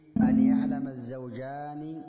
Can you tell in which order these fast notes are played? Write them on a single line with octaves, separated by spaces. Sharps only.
A#3 A3 C4